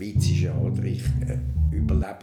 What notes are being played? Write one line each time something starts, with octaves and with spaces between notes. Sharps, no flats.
F#2 B2 D3 F3
G2 B2
C#2 B2
D#2
A1 D2 A3